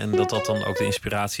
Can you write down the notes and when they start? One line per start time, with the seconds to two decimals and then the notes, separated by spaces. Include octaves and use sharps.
0.13 F#4
0.34 C#5
0.56 A6
0.76 B4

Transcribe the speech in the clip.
En dat dat dan ook de inspiratie